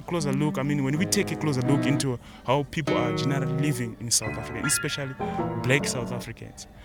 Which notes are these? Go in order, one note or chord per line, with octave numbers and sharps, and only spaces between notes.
G3
G#2 B2
B2 F3 D#4 E4
D#3 F#3
D2 B6 D#7
F6 G#6 A6 B6 D#7 F7
F1 G#3 G5
A#2 E3 E4 F4 A#5
F#1 A3 F7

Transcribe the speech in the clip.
closer look, I mean, when we take a closer look into how people are generally living in South Africa, especially black South Africans,